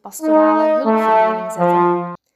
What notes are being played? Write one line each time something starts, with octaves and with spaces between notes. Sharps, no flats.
D#4
A3
F3